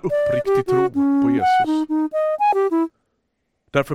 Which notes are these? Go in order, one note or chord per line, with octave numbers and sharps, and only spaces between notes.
D5
G4
F#4
C#4
F#5
D#4
D#4
D#5
G#5
G4
E4